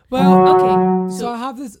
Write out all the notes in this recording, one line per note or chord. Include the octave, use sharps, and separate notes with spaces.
F#3